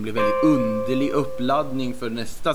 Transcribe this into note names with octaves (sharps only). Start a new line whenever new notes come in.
C5 D6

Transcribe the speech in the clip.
bli väldigt underlig uppladdning för nästa